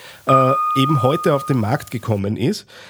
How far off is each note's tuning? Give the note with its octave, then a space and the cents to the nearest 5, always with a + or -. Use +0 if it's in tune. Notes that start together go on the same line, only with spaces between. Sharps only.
D#6 -20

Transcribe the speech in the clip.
äh, eben heute auf den Markt gekommen ist.